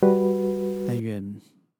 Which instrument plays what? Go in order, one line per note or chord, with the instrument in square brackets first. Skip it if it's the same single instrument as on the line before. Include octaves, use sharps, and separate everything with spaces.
[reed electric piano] G3 F#4 B4